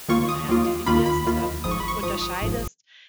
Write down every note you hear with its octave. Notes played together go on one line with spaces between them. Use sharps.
D#2 D#3 A#3 F4 C#6
D#6
D#2 D#3 A#3 F4
D#2 D#3 A#3 F4 B5
B5
D#2 D#3 A#3 F4
G#1 G#2 F3 D#6
C#6
B5
C#6
G#1 G#2 F3 D#6
D#6
G#1 G#2 F3